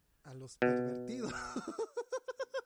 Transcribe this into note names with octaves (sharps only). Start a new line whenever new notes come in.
B2